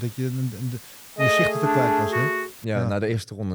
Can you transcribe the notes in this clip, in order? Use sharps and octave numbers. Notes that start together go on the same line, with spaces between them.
A3 G#4 D#5
D4
F#4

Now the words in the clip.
Dat je je zicht even kwijt was. Hè? Ja, Ja, na de eerste ronde.